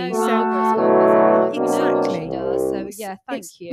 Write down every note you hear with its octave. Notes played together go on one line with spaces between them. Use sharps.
A3 F#4 A4
B2 D3 E3 F#3 A3
B2 F#3 A#3 C4 D4
C2